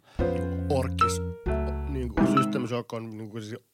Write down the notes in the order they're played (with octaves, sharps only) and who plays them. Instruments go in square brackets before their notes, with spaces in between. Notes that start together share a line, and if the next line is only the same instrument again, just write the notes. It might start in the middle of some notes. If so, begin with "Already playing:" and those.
[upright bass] F2 C#4 [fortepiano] B3 F4 C5
[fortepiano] A#4 [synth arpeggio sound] E6
[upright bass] C#2 [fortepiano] F#3 A3
[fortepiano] G#2 C3 D#3 [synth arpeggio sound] E3 G3 [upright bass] G#3
[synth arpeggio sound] E6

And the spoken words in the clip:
Niin kuin orkis, niin kuin System Shock on niin kuin, siis,